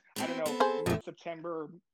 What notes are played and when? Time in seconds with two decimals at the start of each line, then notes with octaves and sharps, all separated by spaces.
0.16 B3 C4 F#4
0.46 B3 C4 A4
0.60 G#4 C5
0.86 A#1 F2 D3 A3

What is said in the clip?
I don't know mid September,